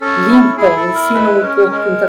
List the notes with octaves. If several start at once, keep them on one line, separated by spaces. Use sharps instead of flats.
C#4 A4
E4
E4 G#4
A4
E4
A#4
G#3 B4
C#4 A#4
G#3 A#4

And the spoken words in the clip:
limpam, ensinam o corpo que não está